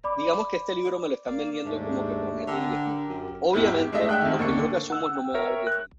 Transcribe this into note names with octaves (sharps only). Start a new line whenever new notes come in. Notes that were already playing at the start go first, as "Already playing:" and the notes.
D5 B5 D6
A#3 D5 F5
D#2 G#2 A3 D4
D3 G4 A#4
F#2
G#1 E2 E4 G4
G4
G#3 A3 D4 D#5 E5
E5 F#5 G5 E6 F#6
F2 D#3
D#2 D3 A#3 C#6 C#7
F#5 E6
G5
A#4 C#5 E5 G5
F#6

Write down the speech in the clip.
digamos que este libro me lo están vendiendo como que promete 10 mil. Obviamente, lo primero que asumo es no me va a dar 10 mil,